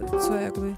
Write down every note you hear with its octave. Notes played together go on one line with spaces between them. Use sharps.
F#4
G4
F4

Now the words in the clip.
co- je jakoby...